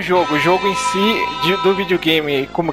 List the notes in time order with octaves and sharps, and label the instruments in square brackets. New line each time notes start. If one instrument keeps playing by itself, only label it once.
[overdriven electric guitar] C4 [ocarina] B5